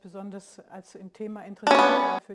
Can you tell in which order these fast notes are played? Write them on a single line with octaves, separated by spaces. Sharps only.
D4 C#4 C#5 B3